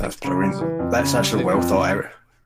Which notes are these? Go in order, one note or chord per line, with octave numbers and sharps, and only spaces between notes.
C#3
G3
E3
F2
C#3
G3
E3
F2
C#3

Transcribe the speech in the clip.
That's brilliant. So- That's actually the- well thought out.